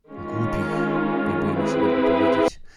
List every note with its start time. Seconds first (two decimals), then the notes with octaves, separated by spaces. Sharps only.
0.10 D#3 G#3 C#4 F4
1.56 C4 E4 G#4 B4